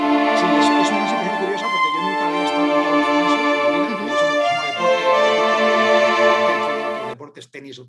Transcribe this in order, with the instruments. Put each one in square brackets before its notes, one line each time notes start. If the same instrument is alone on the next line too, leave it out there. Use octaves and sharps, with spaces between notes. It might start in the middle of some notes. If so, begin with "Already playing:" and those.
Already playing: [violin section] A3 D4 F4
D5
A5
G5
A5
C6
D4 F4 A4 A5
G5
D5
D5
F5
A3 F4 A4 C5
D5
D5